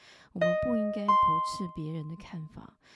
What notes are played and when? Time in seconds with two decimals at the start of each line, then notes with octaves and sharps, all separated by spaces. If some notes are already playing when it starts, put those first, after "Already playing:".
0.41 D#5
1.08 C6